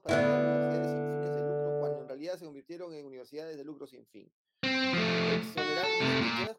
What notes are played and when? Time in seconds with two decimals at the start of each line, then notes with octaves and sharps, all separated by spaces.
0.09 D3 B3 E4
4.64 C4
4.93 F3 A3
5.58 F#4
5.83 A4
6.00 C3 A3
6.21 A#2